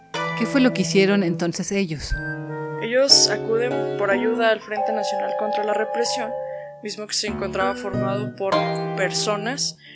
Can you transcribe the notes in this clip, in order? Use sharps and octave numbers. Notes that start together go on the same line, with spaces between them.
E3 B4 D5
D3 D#3 G6
A#4
C#3 D#4 F#4 A4
C#4 D#4 F#4
B3 A#5
C5 D5 G5 G#5
D2
B3 F#6
B2 D3 G3 D#5
D#3 E3 D#4 G4 F5 C6